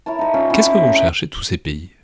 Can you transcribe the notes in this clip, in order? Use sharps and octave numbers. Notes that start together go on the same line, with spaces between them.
E4 A#4 C#5 A5
D#4 A#4
C#4 F4 A4 C5
C4 E4 F#4
C#4 C#5
A3 A#4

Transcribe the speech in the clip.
Qu'est-ce que vont chercher tous ces pays?